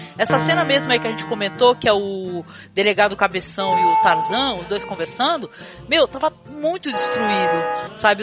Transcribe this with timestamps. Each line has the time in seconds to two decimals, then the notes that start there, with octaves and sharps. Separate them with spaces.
0.26 D#3 F5
3.60 A4
3.72 A4
4.30 A#4
4.78 A#4
6.93 F#2 B3 D#4 B4 G#5